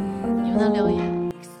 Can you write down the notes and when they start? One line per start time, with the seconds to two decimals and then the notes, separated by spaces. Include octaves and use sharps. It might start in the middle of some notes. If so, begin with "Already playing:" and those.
Already playing: F#3 G3
0.24 A#3
0.55 G#3
0.85 F3